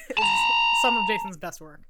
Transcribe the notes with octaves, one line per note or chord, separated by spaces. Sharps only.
A5 A#5